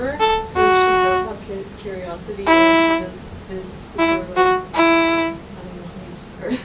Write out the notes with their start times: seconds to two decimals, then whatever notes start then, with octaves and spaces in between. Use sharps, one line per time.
0.20 A4
0.57 F#4
2.47 E4
3.99 E4
4.37 F#4
4.75 E4